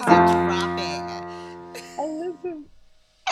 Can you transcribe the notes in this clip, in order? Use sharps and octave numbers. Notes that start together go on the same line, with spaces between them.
F2 F3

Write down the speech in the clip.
it dropping? Elizabeth.